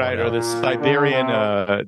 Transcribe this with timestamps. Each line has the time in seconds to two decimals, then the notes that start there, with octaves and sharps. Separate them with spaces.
0.20 A#2 A#3
0.80 D3 D4
1.10 C3 C4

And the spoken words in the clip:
right, or else. the Siberian uh,